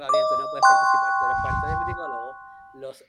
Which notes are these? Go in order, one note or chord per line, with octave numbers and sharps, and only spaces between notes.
D#5 D6
G5 C6 C#6 F#6